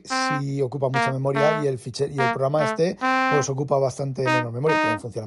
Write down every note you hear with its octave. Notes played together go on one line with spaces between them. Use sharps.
C4
A#3
A3
A#3
A3
C4
D#4
D#4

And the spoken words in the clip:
sí ocupa mucha memoria y el y el programa este pues ocupa bastante menos memoria, también funciona